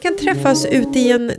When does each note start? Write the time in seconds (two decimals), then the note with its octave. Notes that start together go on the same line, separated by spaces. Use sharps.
0.06 G4
0.20 D4
0.32 C#3
0.48 D#4
0.61 C#5
0.76 C#4
1.02 A#4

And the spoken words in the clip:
kan träffas ute i en